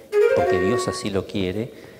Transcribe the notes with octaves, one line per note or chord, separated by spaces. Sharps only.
G#4
A#4
C5
F5
F#4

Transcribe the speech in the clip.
porque Dios así lo quiere,